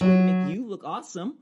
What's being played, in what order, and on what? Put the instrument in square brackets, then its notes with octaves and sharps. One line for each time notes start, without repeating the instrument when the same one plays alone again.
[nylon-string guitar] F#3